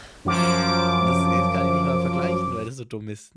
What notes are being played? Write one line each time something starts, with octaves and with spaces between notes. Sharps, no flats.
F#2 F3 D6